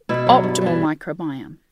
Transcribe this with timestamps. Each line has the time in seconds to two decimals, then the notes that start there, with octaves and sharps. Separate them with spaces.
0.09 B2 E4
0.27 F#3
0.44 G2
0.61 E3 G3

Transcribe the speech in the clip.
optimal microbiome.